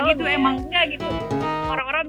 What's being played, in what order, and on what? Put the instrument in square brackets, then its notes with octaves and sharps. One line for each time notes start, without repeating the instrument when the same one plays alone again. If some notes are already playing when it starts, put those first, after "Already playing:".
[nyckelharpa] F#4
[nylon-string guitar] F#3 [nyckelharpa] E4
[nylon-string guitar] E3
D#3
C#3
[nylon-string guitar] D#3 [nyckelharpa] D#4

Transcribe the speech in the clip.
Oh, gitu emang. Enggak gitu. Orang-orang